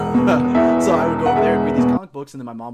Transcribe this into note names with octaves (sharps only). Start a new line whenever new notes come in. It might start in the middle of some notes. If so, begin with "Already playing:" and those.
Already playing: E1 G#3 F#5
B2
E2 E5
E1
F#5
G#3 E5
B2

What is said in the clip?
So i would go over there and read these comic books and then my mom